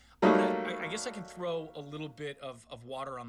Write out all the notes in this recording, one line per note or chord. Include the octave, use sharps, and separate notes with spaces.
F#3 G3 A3 A#3 D#4